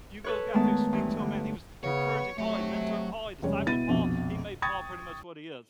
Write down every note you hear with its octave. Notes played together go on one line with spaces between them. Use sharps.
A4 B4 C#5
D#3 G#3 A3 B3 A5
G2 E3
D3
C#3 B3 C#5
C3 F#3 A3 C#5
F1 C#3 G3 G#3 C#5
B2 B3 E4 A6 D#7
A#1 F2 B2
G5 C#6 D#6 G#6 A6